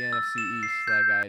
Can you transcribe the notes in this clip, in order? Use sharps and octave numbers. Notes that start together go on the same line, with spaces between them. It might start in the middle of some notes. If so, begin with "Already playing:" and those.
Already playing: A6
E6
E7
C7
G6